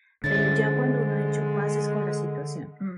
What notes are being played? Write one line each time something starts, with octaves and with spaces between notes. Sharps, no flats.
D3 F3 G#3 C#4 E4 A6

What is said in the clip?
Pero ya cuando uno ha hecho pases con la situación,